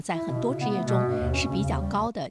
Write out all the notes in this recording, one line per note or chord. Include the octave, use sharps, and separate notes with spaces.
E4
B2
C#3
B3
A3
B2
G2
D#2
C#4
C#3
D#2
G3